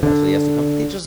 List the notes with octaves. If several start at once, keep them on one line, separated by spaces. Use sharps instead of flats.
D3